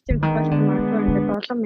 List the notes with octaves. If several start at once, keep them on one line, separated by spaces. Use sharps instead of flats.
D3
D#3 G#3 B3 D4
D3
D3
D3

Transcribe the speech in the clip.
ч юм тохиолдсон магадгүй ингээд улам